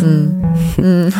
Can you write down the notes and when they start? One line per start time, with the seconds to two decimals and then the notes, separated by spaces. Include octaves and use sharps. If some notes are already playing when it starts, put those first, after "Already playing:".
Already playing: F#3
0.43 E3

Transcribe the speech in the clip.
Mm. Mm.